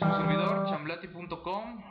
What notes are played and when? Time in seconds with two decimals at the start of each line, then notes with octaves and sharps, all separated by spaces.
0.02 E3 G3
0.24 G3